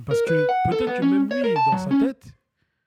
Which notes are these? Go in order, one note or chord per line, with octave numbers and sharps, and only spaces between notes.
A#4
B4
F#5
A4
B3
C#4
C#5
A#4
A5
F#3
C#4